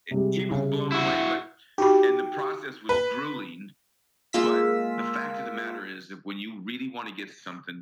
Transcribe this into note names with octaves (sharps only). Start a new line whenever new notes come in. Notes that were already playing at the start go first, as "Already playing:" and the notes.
C3 G3 G#3
C#3
E4 F#4
D#4 F#4 G4 B5
B4
G#3 A#3 F4 E6 B6